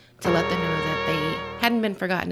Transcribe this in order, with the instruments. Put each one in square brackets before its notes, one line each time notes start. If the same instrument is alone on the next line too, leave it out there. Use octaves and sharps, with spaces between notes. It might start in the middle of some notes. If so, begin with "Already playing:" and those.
[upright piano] D#1 G#4 [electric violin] A#4 C#5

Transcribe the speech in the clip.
to let them know that they hadn't been forgotten